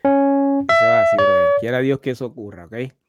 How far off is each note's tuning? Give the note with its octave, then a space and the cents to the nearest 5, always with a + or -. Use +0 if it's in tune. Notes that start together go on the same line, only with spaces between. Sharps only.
C#4 +0
E5 +15
C#5 +45